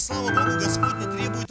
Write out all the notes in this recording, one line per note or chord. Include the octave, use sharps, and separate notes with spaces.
G2
A2 G6
E6
E3 G6
A2
A2 E6
G3
A2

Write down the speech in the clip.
слава Богу, Господь не требует